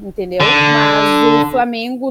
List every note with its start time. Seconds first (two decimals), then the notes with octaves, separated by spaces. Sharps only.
0.40 D3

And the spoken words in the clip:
entendeu? Mas o Flamengo